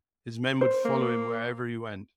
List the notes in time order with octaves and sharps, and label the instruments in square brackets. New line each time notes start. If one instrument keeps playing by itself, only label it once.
[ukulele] C5
[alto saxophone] A#3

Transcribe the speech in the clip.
his men would follow him wherever he went,